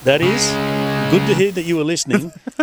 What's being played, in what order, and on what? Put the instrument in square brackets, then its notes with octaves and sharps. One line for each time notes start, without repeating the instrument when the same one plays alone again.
[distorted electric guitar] C#3 G#3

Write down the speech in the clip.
That is good to hear that you were listening.